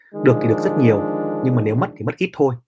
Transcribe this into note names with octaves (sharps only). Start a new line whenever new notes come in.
D3 D#3 F3 G#3 D4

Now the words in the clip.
Được thì được rất nhiều, nhưng mà nếu mất thì mất ít thôi.